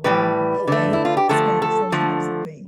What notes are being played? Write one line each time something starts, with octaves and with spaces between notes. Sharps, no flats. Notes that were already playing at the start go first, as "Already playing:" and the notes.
A2 E3 G3 B4
D3 A3
E4
F4
G4
D3 F3 A3 A4
A4
D3 F3 A3